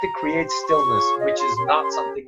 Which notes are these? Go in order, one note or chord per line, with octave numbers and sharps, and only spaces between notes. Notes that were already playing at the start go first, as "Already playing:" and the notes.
Already playing: A#5
G4 C5
C6
C6
C#6
F4 G#4 C#5
D#5
C6
C#4 G4 A#4 C#5 C6
G5
C#6
C6
A#5